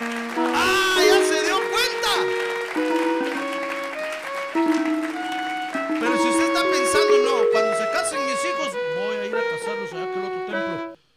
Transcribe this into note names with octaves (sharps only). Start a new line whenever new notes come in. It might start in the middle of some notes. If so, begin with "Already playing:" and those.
Already playing: A#3
B3 E4
F#4
D#4 F#4
G#4
F#4
A#4
F#4
D#4 B4
E4
E4
C#4
C#4 C#5
D#5
C#5
E4 E5
D#4
C#4
D#4
F#5
C#4 E5
D#4
E4 C#5
E4
E4
F#4
G#4
G#4
A#4
A#4
E5
C#5
B4
A#4 B4
A#4
F#4
E4 C#5